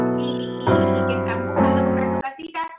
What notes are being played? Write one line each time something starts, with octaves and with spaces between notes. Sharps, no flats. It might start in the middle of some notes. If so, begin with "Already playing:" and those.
Already playing: B2 F#3 B3 E4 A4
G2 F#3 C4 E4
F#2 F#3 A3 C4